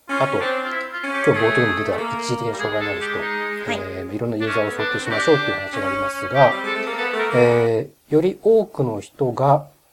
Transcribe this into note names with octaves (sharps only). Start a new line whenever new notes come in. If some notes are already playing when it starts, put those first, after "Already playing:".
C#4 F4
C4 D4
F4
E4
F4
C#4
G4
A3 G#4
A3
A#3
G3
G#3 G#4
A4
G4
D#4
D4
A3 C#4
B3
D4
C4
F#4
D4 G4
C#4
C4 G4
G3
G#3 A4
A3
A#3
B3 A4
A3 A#4
A#3
B3